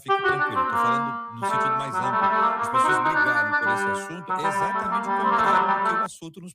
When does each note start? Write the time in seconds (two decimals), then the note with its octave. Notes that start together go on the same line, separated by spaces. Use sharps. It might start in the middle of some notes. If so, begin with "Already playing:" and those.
0.09 G4
0.24 F#4
0.40 D4
0.56 C4
0.71 A#3
1.43 G3
1.49 A3
1.94 F#3
2.02 G3
2.12 A3
2.21 G3
2.31 A3
2.42 A#3
2.58 A#3
2.74 C4
2.84 D#4
2.88 F#4
3.05 D#4
3.15 D4
3.25 D4
3.36 D4
3.52 D4
3.66 G3
4.29 F#3
4.44 G3
4.60 G3
4.75 A3
4.92 A#3
5.07 G3
5.24 C4
5.31 A#3
5.38 A3
5.45 G3
5.53 F#3
5.68 G3
5.85 A3